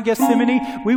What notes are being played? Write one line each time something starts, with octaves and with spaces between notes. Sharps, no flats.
C4 C#4 F5 G#5 A#5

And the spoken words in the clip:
of Gethsemane. We